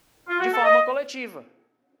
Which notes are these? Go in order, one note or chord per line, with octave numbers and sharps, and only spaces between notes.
F4
F#4
A4
D#5